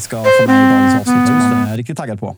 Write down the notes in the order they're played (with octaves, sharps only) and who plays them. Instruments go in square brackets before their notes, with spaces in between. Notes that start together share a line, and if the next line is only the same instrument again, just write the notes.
[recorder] C5
C4
B3